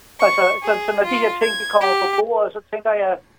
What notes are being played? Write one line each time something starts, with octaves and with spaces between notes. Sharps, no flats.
C#6
G#4
F4
G#6
G4